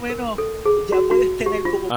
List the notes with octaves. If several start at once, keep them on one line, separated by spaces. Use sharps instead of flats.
A#4
A4
G#4
F#4
F#4
G4
F4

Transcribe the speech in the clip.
menos ya puedes tener como que